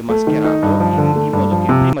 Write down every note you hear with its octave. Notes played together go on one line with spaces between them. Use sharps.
A3
D#3
D#4
G2
F3
D3
A3
G2
F3
C3